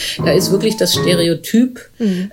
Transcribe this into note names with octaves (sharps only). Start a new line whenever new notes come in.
F1 D#2 B2 E3 D#4 C6
E3 A3 D#4
A5
D#2 C#3 E3 G#3 C#6 A#6